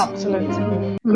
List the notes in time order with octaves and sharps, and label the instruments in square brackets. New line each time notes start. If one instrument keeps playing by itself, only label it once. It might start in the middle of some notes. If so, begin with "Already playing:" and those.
Already playing: [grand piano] A#2 D4
G3
[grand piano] G#2 [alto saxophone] D#4
[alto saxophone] D#4
[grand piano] G#2 [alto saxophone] F4
[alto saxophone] G#3
[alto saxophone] F3 [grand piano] G3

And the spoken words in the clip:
Absolut. Mm. mm.